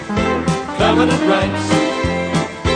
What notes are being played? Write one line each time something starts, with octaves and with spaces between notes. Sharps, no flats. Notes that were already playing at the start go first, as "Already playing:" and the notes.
G#3
C4
C4
D4
F4
D#4
D#4
D#4
D#4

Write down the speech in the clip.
Covenant rights.